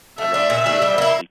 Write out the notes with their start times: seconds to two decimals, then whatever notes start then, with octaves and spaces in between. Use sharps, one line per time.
0.18 A3 E5
0.34 D4 F4
0.50 A#2
0.66 A3 D4 A4
0.82 G3
0.98 A#3 E4